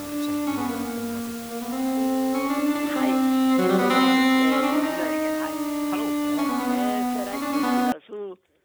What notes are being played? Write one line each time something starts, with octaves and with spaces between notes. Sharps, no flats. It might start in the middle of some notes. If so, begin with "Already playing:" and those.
Already playing: D4
C#4
B3
A#3
A#3
B3
C4
C#4
D4
D4
D4
D4
C4
F#3
G3
B3
C4
C#4
D4
D#4
D#4
D4
C#4
B3
B3
C#4
D4
C#4
B3